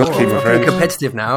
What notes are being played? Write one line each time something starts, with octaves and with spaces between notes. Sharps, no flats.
G3 C#5
F#3